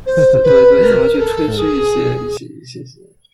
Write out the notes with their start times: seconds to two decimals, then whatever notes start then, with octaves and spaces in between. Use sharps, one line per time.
0.06 C5
0.43 B4
0.81 A#4
1.11 A#4
1.18 A4
1.56 G#4